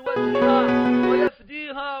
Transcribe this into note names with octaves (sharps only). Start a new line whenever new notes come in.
B4
B2 B3 G#4
C#5
B3 B4
B2 B3 B4
B3 B4
F#4